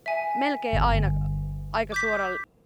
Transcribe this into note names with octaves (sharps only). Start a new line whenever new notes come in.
E5 G#5
G1
D6 G6 B6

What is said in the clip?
melkein aina aika suora,